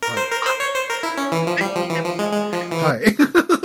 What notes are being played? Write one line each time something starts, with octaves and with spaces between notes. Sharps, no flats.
A#4
C5
A#4
C5
C#5
C5
A#4
E4
C#4
E3
F3
G3
F3
E3
F3
G#3
G#3
F3
E3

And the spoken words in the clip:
はい。あれに似てますよねはい。